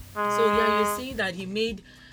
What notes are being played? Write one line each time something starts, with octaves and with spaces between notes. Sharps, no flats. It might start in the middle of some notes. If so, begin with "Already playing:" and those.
G#3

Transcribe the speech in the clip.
So yeah, you're saying that he made